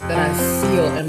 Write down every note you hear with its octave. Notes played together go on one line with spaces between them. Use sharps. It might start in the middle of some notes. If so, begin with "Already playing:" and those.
Already playing: F2 C3
F3
C4
C3